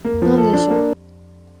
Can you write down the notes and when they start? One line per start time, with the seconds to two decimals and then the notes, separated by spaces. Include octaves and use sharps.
0.05 A#3
0.22 F3
0.38 A4
0.53 D4
0.70 A#3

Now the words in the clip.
なんでしょう。